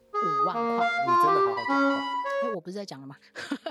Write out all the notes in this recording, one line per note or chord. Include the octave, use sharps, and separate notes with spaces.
G#4
A#3
F5
F4
G4
B5
C#4
B5
C#5